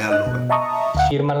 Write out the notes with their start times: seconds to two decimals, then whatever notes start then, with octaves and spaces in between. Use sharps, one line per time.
0.11 D#5 F#6
0.27 B2
0.49 D#5 E5 A5 A#5 C#6 D#6
0.95 D2 F5 F#5